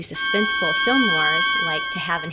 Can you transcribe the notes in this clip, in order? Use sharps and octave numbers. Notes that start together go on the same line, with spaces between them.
C#6 G6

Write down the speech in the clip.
suspenseful film noirs like To Have and